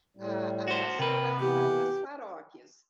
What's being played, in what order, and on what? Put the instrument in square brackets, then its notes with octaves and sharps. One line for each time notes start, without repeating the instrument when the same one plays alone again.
[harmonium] A2 G3
[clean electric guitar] F#4 C5
[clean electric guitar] C3 B4 [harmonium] A#4 G5
[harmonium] E3 B3 F#5 [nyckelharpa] G4